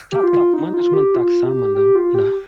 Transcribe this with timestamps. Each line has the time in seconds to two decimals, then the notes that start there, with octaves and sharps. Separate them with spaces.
0.12 G4
0.23 F4
0.54 D#4
0.74 F4
0.94 G4
1.15 F4
1.45 G4
1.75 G4
1.95 F4
2.15 G4